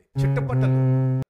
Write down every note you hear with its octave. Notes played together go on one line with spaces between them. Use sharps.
C#3
C3